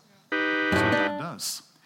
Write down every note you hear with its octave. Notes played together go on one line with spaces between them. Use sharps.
D#4 G4 B4
F#2 A2
D4